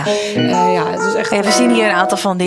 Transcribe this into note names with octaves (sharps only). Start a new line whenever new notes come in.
G#3
B2 D#3 F#6
A4
A4 A#4
E4 F4 B4 D#5 E5 F#5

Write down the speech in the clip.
Of, ja, het is echt, ja, we zien hier een aantal van die...